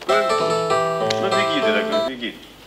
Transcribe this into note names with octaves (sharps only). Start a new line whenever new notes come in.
C4 C5 E5
A4 D5
E3
A4
E3 G4
A2
E4 G4 C5
A3
E4